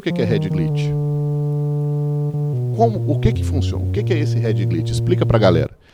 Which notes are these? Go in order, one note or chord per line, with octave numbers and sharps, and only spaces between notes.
F3
D#3
D#3
D3
D3
B2
A#2
A#2
B2
F2
F#2
F#2
A#2
A#2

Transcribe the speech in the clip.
que, é head glitch. Como, o que que funciona? O que, que é esse head glitch? Explica pra galera.